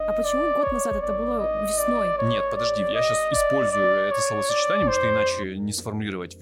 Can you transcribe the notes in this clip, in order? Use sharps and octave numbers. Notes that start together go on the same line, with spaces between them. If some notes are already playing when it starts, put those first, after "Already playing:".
Already playing: D#5
D5
C#5
D5
D#5
D5
C#5
D5
D#5
D5
D5
C#5
D5
C5